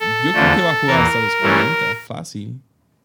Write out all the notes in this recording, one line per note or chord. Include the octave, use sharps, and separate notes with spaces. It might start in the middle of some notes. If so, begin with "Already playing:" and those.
Already playing: A4
E2 D3 F3 A3
E2 E3 A#3 A#4
G2 E3 A3 C#4